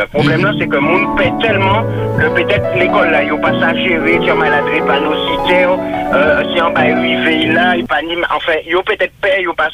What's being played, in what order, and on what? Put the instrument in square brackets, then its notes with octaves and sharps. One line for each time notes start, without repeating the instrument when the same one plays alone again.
[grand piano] E3 A3 D4
[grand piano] D3 A3 C#4 E4 [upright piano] C#6
[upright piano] A5
F#5
[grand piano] A2 G#3 C#4 [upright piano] D5
[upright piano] C#5
B4
A4
[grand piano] F#3 B3 F#4 [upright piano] B4
[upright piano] B4
C#5
D5
E5
[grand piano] F#3 A3 D4 [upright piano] E5
[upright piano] F#5
E5
C#5
[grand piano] B2 F#3 A3 E4 [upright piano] C#5
[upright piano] G#4
[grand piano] E3 B3 F#4 [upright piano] A4
[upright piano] A4
G#4
A4
B4
[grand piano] F#3 C#4 F#4 [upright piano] G#4
[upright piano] B4
A4
C#5
B5
G#5
[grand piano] F#3 B3 D4 F#4 [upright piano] A5
[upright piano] G#5
E5
F#5
D5
[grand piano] F#3 A3 C#4 F#4 [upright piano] E5
[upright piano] D5
C#5
D5
[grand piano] B2 F#3 B3 F#4 [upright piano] E5
[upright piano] F#5
E5
[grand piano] B2 G#3 B3